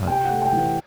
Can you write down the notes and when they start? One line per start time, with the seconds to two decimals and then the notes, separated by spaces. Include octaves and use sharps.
0.07 C3 G5
0.25 F#5
0.30 A3
0.42 G5
0.52 E3
0.58 F#5